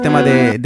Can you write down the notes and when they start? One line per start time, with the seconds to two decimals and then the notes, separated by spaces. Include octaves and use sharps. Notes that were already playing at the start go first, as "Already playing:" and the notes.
Already playing: B3
0.08 F#3
0.14 B3
0.26 E3